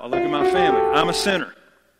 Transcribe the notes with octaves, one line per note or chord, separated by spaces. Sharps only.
F4
F#4
G4
A4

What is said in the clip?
I look at my family. I'm a sinner.